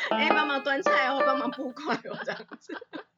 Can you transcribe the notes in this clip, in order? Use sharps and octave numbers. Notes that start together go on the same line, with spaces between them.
A3
G#4
D5
D5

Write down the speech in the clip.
哎、帮忙端菜哦，帮忙铺筷哦，这样子。